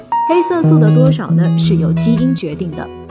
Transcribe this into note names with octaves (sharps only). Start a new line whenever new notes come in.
A#5
D#3
E3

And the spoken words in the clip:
黑色素的多少呢是由基因决定的，